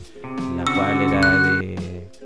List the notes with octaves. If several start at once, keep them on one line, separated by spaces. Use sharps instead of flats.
C3
D3 C#4 F#4 E6
F#6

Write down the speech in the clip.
la cual era de.